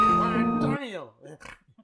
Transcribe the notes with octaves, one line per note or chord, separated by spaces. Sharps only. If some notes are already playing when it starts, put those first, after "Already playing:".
Already playing: A3 D#6
F3
A#3
D3